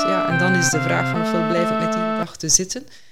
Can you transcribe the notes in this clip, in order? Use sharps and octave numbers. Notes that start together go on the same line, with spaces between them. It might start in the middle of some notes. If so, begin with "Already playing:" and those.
Already playing: D4 E5
C3 G5
C3 F5
A3 E5
A3